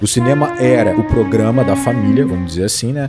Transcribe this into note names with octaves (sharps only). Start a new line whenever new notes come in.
F4
D#4
C#4
C#4
C4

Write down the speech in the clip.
O cinema era o programa da família, vamos dizer assim, né?